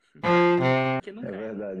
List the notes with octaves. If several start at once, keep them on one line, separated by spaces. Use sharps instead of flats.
F3
C3